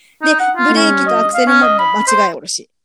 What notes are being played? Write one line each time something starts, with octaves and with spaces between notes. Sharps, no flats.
D#4
F#5
F4
C#4
D#5
F5
C#4
D#5
B5
C5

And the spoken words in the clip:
で、ブレーキとアクセルももう間違えおるし。